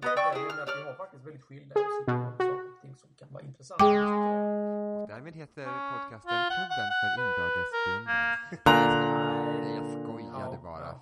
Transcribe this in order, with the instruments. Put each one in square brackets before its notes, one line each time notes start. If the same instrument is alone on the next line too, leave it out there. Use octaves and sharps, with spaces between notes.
[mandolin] B3 B4 D#5
D5 G5 C#6 E6
E4 G#4
F6
C#5 D5 F6
[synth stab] G#4
B2
F#4
[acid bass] G#3 [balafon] G#4 G5 D6
[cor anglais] C#4
F4
F#5
F#5
F#5
B4
A#4
A#3
[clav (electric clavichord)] A#2 [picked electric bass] D3 [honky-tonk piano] A#5 F#6